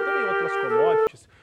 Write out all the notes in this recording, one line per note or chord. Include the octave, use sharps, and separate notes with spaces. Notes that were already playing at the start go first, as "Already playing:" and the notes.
Already playing: G4 A#4
A4